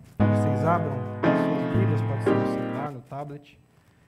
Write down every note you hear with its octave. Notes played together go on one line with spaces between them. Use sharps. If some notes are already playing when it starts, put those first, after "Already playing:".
G#2 B2 G#3 B3 D#4 F#4
C#3 F3 A3 C4 D#4
A2
A#2 G3 C4 D#4 G4